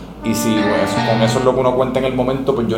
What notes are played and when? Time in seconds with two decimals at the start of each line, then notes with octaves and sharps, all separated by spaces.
0.23 D4
0.57 G#2 G3 A6 A#6
0.97 B2 A#3 A#4 F#5 A5 A#6